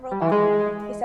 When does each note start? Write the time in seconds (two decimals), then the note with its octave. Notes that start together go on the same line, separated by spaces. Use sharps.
0.11 G3
0.21 E3
0.32 G#3